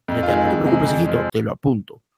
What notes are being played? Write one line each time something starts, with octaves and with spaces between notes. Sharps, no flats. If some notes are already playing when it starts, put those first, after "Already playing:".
F2
F4
D#3 G#3 G#4
F2
C3 G#3
F2
G#3
F3